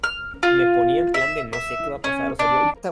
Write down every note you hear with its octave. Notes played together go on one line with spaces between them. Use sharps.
F6
F4
E5
E5
C#4
D4